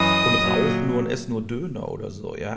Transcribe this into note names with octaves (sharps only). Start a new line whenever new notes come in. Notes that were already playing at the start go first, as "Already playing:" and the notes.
Already playing: F#2 E3 D#5 D#6
A#2 F#3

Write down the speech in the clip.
und rauch nur und esse nur Döner oder so, ja.